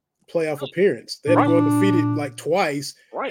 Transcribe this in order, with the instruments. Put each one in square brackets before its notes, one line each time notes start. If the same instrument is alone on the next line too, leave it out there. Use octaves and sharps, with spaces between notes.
[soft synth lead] A#2 [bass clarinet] D4